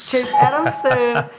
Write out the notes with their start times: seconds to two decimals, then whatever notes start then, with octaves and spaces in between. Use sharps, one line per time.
0.23 C#6
0.33 G#5
0.43 C#6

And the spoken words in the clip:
Chase Adams. Øh,